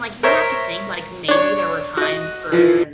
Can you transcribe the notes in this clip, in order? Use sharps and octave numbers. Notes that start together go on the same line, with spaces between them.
A#4 C5 C#5 E5
D4 C#5
F#4 D#5
E3 F3